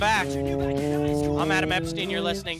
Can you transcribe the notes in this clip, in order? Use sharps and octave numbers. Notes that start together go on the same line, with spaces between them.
C#3
D3
D#3
E3
G3